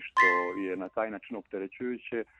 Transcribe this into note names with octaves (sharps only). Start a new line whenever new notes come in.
C6 A6 B6 C7